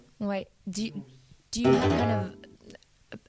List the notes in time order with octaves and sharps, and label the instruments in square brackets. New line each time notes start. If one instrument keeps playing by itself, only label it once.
[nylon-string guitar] C3
E2
G2
E2
G#2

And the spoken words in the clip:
euh, Ouais. Do you, do you have kind of